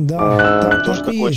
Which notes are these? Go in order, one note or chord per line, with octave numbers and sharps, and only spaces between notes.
G#2 D6
F#6
E6
F#6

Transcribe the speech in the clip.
Да, та, тоже такое есть.